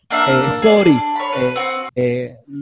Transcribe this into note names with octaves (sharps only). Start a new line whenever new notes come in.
A#3 D4 E5 F#5
G#4 D5
D4
C#5 B5
B4
C4 F#4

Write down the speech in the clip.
eh, sorry, eh, eh,